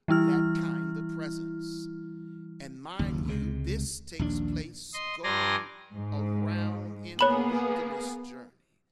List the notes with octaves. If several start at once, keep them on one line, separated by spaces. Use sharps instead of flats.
E3 G3 E4 F6
F#1 D#2
C#2 C3 G#3
A#1 D#2 D4
D#5 C6
G2 D5 G#5 A#5 C6 A#6
G#2
A#3 B3 G#4 C#5 B5 F#7